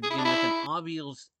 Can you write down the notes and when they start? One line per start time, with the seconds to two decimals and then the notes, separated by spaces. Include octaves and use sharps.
0.03 G#4
0.10 E4
0.18 D4
0.25 E4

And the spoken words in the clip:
begin with, and obvious,